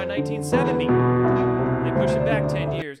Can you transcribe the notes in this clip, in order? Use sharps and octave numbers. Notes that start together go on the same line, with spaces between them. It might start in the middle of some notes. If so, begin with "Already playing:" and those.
Already playing: F2 C5
D3
E2 B4
B2
C2
C3
D2 C5
D5
D3
D5
E5